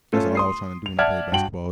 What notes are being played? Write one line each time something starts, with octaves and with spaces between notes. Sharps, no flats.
A3 C#4 F4 A4
C6 D#6 C7
F7
D5 E5 F#5 A5 F6 G#6
G2 F#4 G5 F#7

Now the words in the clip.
That's all I was trying to do when I played basketball.